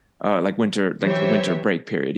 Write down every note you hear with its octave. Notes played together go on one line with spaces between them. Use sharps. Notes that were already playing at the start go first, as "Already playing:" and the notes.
E3 F#3 G4 C5 C#5 E5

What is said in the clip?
uh, like winter, like the winter break period.